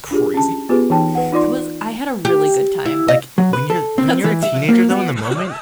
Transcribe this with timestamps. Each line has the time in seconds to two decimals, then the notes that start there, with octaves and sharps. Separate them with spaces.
0.11 D4 F4 G4 G#4
0.34 C#4 A5
0.69 B3 F4 G4 G#4 B4
0.90 E3 D#4 G5 A5
1.15 B4 F#5
1.32 D#4 F4 D5 C6
2.25 G4
2.86 E4
3.08 D#5
3.38 F#3
3.53 B4
3.70 A4
3.98 C4
4.24 E3
4.43 E5
4.69 A#3
4.90 B3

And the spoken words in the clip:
crazy. It was. I had a really good time. Like when you're when That's you're a what's even teenager though, in the moment,